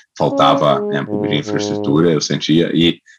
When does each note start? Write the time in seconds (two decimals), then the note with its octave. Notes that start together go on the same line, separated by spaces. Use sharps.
0.31 C#4
0.69 G#3
1.08 G#2
1.46 G#2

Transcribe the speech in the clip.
faltava né, um pouco de infraestrutura, eu sentia, e